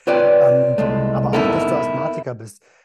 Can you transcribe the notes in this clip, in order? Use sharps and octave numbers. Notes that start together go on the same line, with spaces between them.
F4 B4 C#5 D5 G5
C2 G#3 A3
B3 D#4 E4 A4 A#4